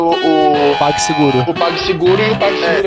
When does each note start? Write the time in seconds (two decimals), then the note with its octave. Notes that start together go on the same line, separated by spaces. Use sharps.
0.13 F#4
0.55 G#4 B4
0.72 F#5 G#5
1.57 F#4 G4
2.06 C2
2.41 F#4 A4